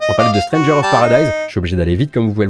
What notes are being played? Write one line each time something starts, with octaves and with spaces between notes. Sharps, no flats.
D#5
D5 D#5 F5
F5
F#4
G3 A5
D#4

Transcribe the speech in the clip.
On parlait de Stranger of Paradise, je suis obligé d'aller vite comme vous pouvez le